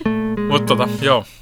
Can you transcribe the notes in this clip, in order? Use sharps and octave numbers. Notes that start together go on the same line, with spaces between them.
A#2 A3
G#3
A#2
G#3
A#2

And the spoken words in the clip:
Mutta tota, joo.